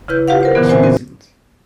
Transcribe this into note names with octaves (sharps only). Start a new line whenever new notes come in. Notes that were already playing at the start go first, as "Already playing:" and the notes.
C#3 E4 B4 G6
F4 G4 B4 F5 F#5
A#4 C5 F#5
A#2 D3 E3 B3
C5 E5 G#5
C4 F#4